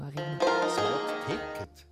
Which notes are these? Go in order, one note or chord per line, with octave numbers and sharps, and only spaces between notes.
F3
F3 C5
F4 A#4
D#4
D#4 G#4
A#3
D#3
D#3